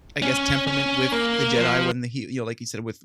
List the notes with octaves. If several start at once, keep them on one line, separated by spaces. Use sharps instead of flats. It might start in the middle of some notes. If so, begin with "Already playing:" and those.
C#4
C#4
A#3
F3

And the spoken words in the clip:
i guess temperament with the jedi when the he you know like you said with